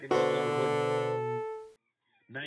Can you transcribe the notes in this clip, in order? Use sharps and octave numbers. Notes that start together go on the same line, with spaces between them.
B2 D3 F#4 A4 B4 C5